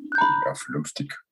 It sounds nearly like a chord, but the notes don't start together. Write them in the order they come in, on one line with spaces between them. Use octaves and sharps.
F#6 G6 A#5 B5